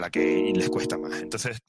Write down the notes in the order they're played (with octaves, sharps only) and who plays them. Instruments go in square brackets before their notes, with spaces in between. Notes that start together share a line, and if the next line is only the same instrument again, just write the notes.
[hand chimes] A#3 D#4 F#4 A#4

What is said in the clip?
la que les cuesta más. Entonces,